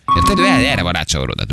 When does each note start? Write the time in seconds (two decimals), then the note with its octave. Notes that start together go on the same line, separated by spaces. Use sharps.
0.08 C3 C#6
0.24 F#3 C#6
0.39 C4 C#6
0.55 C#2
0.70 C3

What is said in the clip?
Érted? Erre, erre van rácsavarodat.